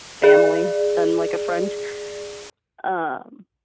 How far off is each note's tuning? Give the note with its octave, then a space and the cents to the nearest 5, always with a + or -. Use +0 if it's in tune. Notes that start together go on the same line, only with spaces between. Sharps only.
G#4 -5 D5 +15